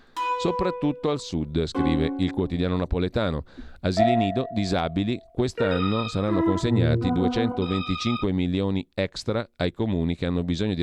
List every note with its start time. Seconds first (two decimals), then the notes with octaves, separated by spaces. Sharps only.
0.17 B4
1.75 C#4 F#4 C5
3.97 E5 F5
5.58 A#4
5.71 D#6
6.28 E4
6.65 A#2
7.01 B3
7.62 D#6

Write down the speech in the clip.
soprattutto al sud, scrive il quotidiano napoletano. Asili nido, disabili, quest'anno saranno consegnati 225 milioni extra ai comuni che hanno bisogno di